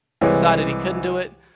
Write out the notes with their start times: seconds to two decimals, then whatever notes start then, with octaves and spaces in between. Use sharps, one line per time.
0.21 C2 E3 G#3 C#5